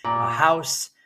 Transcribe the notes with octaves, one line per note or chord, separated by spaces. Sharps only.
A#2 A#5